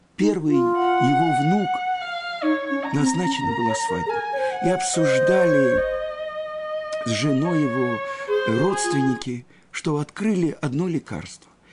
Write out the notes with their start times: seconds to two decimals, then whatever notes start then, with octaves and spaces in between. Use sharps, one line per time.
0.19 D#4
0.47 F4
0.75 F#5
1.59 F#5
2.01 F5
2.43 D#4 C#5
2.70 C#4
2.84 A#5
2.98 C4
3.26 C#4
3.47 A#4
3.68 C#5
3.89 A#4
4.06 G#4
4.09 A#4 G#5
4.33 C#5
4.38 C5
4.52 F#5
4.66 C#5
4.93 C5 D#5
5.35 C#5
5.77 D#5
6.60 D#5
7.44 C#5
8.28 G#4 C5
8.56 F#4
8.70 G#4
8.84 F4